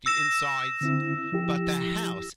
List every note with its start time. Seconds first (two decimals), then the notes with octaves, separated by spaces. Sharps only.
0.06 E6 A#6 E7
0.81 D3 C4 E4
1.32 F3 E4 G4